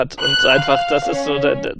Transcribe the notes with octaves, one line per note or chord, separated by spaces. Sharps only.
F#6
F5
C#4